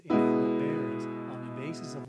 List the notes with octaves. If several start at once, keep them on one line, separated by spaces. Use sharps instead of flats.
B2 G#3 B3 E4